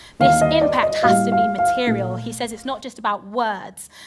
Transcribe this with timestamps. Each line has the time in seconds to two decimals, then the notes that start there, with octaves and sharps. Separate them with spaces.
0.20 D#2 D#3 A#3 F5
0.41 D#5
0.61 D5
0.83 D#5
1.03 A2 G3 A#3 F5
1.32 F5
1.58 F5
1.87 A#2 A3